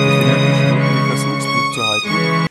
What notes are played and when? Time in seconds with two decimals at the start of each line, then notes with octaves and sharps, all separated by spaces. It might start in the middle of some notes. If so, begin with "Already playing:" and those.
Already playing: C#3 E3 G#3 D#6
0.81 C#6
1.43 C#6
1.74 D#6
2.05 C#3 E3 G#3 C#6